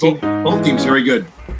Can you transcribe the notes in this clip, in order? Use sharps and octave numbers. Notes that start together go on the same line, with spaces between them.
G#2 D#4
E3 G#3
C#4